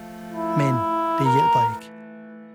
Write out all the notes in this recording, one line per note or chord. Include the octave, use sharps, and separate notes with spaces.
E4
A#4